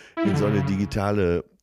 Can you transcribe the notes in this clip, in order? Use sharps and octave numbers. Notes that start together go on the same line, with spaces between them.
E4
G3
D3
C#3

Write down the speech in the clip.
in so eine digitale